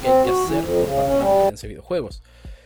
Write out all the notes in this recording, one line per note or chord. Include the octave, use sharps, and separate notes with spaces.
C4
F#4
E3
F2
C#3
C#4
G3